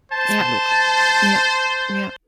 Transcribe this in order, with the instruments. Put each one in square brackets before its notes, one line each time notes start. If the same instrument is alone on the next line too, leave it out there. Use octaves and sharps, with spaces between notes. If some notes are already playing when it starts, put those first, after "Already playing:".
[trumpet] C5 [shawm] A5